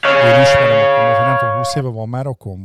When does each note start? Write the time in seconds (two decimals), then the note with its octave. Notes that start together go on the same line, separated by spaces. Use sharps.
0.05 C#5 F5